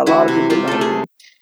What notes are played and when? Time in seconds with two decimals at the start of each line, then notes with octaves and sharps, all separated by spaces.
0.06 E3 E4 F#4
0.28 C3
0.50 C3 F4 G4
0.68 A3 A4
0.81 G#4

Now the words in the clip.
A lot of people know me.